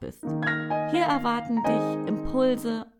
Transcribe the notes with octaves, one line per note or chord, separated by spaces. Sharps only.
D#3 A#3 D#4
G#6
F6 A#6
D#5 G#5
F5
A#5
D#3 G#3 C4 D#4 D#5 G#5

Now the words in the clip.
bist. Hier erwarten dich Impulse